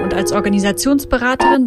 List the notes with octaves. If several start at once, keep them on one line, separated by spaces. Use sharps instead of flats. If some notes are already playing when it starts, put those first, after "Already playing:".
Already playing: F4 G#4 B4 G#5
F4 A#5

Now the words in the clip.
und als Organisationsberaterin